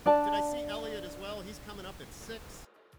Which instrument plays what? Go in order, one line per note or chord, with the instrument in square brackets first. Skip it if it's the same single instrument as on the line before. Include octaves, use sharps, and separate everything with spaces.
[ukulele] D4 D5 A5